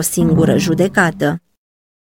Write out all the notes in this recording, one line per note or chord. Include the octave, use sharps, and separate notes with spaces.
A#3
F3
C#3
G3